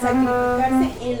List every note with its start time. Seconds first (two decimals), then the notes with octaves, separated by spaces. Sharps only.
0.02 B3
0.14 C4
0.24 B3
0.70 C4